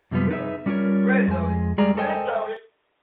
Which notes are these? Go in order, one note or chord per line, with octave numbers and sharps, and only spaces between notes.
F#2 C3 F3 G3 B3
D#4 G#4 B4 E5
G3 C#4 F4 G4 A#4 C#5
F2 G#3 G#5
G3 G#3 G#4 D5 A#5
A4 A#4 C5 D#5 G5 G#5